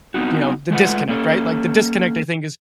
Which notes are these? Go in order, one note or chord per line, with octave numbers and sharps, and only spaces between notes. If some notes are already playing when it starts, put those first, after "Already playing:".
B3 C4 D#4 F#4
G#3 A3 F4 B4 F#5
A#3 C#4 A4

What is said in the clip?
you know, the disconnect, right? Like the disconnect, I think, is